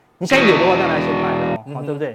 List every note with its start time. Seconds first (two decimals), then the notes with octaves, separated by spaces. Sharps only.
0.31 E2 B2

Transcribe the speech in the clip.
你现在有的话，当然要先卖喽，好，对不对？